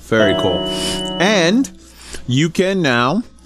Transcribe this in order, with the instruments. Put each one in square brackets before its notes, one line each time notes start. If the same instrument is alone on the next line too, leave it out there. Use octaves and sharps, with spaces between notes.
[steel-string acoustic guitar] D#3 D4 F#4 [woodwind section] F#3 [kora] E4 [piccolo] F#7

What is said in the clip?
Very cool. And you can now